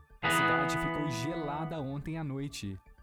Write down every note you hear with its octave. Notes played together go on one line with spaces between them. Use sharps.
E3 B3 G#4 B4 A#5